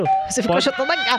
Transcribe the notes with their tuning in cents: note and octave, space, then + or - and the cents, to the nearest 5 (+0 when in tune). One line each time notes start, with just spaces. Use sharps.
G5 -25